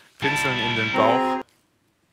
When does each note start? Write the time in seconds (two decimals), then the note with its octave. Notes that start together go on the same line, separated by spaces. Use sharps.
0.23 G3 E4 A5
0.94 C4 F#4 G#4 A#5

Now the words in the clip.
pinseln ihm den Bauch.